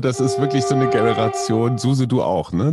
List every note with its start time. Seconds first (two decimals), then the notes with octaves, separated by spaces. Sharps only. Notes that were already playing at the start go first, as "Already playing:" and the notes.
0.14 G4 F5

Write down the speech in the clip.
Das ist wirklich so eine Generation. Suse, du auch, ne?